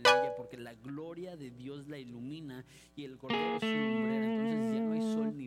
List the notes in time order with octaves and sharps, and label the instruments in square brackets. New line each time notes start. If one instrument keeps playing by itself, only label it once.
[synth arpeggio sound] B4 D5 G#5 F#6
[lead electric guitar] A#3 G#4
A3